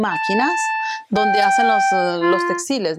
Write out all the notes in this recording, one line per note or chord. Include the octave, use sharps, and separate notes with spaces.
A5
G5
F4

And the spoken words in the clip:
máquinas donde hacen los, eh, los textiles,